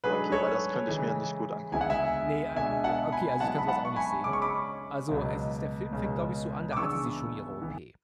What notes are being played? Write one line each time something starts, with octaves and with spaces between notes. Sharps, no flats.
G#2 F#3 A3 D4 G#4 B4
A4 C#5
C#3 E3 G#3
D2 C#3 G#3 B3 E4 G#5
F#5
E5 G#5
B2 G#3 B3 D4 E5 G#5
F#5 A5
G#5 B5
G#5
G#2 F#3 B3 E4 F#5 A5
B5
F#5 A5
C#6
G#5 B5
C#3 G#3 C#4 D6
C#6
B5 D6
C#2 B2 F#3
C#2 B2 G#3 C#4
D6
C#3 E3 B3 D4 C#6 E6
E3 B3